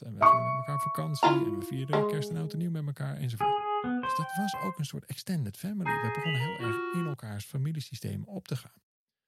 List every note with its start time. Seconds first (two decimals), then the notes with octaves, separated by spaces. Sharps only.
0.21 E5 C#6
1.23 E4 F4 A#5
1.93 G#3
3.41 G#4
3.58 G#4
3.84 B3
4.03 C5
4.22 G5
4.54 C5
5.86 G#4 A#5 G6 A#6
6.23 B6 F7 F#7
6.40 A#4
6.60 F4 F#4 F6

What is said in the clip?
En we gingen met elkaar vakantie en we vierden kerst en oud en nieuw met elkaar enzovoort. Dus dat was ook een soort extended family. We begonnen heel erg in elkaars familiesysteem op te gaan.